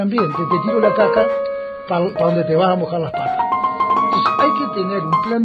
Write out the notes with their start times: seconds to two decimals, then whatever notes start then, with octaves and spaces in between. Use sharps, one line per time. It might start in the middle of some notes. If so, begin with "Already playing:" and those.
0.18 D#6
0.35 C#6
0.51 C6
0.68 C#5
0.83 C5
1.00 A#4
1.16 C#5
2.16 D#5
3.14 F5
3.26 F#5
3.39 A#5
3.52 C6
3.64 C6
3.80 C6
3.90 C6
3.96 C#6
4.13 C#6
4.26 D#6
4.39 C#6
5.13 C6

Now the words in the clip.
ambiente, te tiro la caca para donde te vas a mojar las patas. Entonces, hay que tener un plan